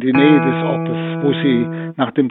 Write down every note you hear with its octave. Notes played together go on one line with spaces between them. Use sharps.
E3 G#5